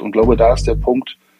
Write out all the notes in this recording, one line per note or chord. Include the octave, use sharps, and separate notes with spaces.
G1 D#3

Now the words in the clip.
Und glaube, da ist der Punkt,